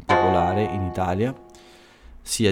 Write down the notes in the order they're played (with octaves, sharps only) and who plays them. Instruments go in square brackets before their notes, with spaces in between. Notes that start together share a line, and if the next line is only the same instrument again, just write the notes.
[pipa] F3 G#3 F#4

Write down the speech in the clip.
popolare in Italia sia